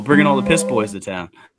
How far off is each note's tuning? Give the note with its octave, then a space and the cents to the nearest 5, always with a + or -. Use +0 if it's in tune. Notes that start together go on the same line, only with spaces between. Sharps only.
G3 +35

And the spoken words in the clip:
Bringing all the Piss Boys to town.